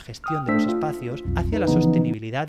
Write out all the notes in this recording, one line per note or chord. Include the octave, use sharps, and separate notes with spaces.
G5 D#6 F6
A3 D4 C5 E6 B6
F4
B1 F2
D#4 B4
C#3 E3 F3 B3 D#4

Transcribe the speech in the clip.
gestión de los espacios hacia la sostenibilidad